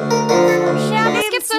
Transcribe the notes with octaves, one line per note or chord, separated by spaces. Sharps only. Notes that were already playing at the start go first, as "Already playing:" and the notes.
Already playing: D2
A#4
D3 F3 A#4
A4
D2
D3